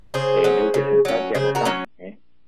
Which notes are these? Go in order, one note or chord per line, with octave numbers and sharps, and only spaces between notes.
C#3 G#4 C5
F#3 C#4
C#3
F#3 C#4
C#3 G#4 C5
F#4 A#4
F#3 C#4